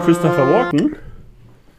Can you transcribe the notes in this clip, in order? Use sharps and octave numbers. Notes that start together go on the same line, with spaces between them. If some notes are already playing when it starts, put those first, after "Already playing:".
Already playing: F3
F4